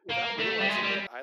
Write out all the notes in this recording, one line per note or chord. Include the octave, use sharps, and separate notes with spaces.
A#3
A3
G3
G#3
G3